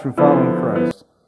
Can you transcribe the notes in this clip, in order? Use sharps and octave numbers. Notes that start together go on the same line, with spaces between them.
D3 F3 B3 E4
B3 E4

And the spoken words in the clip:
from following Christ.